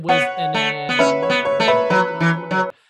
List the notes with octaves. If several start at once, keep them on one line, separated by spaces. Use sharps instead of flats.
B3 C#5 F#5
A3
B3
C#4 B4 E5
C#5
B3
C#5
A3
B4 E5
F#3 B4
E3
F#3